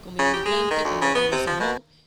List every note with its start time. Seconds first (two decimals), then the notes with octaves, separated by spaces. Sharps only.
0.19 C#3
0.34 G4
0.45 G#3
0.71 D#3
0.85 D2
1.02 C#3
1.15 B3
1.31 C3
1.47 F3
1.60 B2